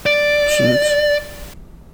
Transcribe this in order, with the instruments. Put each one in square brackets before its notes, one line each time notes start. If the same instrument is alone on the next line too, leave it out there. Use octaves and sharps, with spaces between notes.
[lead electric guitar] D5